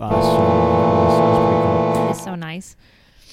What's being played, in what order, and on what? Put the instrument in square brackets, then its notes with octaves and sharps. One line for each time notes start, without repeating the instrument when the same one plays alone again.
[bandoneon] A#2 E3 A3